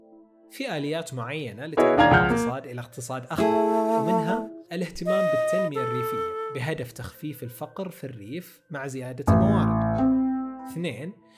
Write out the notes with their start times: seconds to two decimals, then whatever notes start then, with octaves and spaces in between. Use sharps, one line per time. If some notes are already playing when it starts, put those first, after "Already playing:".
1.77 B3 E4 F#4 G#4 C#5 D#5
1.96 E1 D#2 D4 F5 A#5 G#6
2.11 C#2 F3 F#5 F6 G6
2.30 A#3
3.38 A3 E4 G#4
5.06 D#5
5.75 A4
9.27 A1
9.98 C4